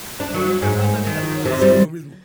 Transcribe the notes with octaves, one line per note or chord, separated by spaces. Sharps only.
D4
F#3
G#2
D#3
C3
G3